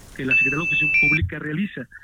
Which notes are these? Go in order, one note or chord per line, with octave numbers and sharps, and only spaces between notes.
E7
D7